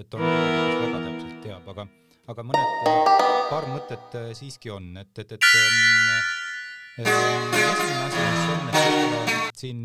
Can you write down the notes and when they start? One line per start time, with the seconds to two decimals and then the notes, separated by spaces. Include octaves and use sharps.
0.18 E3 B3 A#4
2.54 A#5
2.86 D#3
3.06 G4
3.19 B3
5.41 F6 F#6 A6 B6 D7 F7
7.05 G#3 D4 F#4
7.52 G#3 D4 F4
7.79 F4
8.12 E2 A2
8.73 D3 F#4 A#4
9.27 A3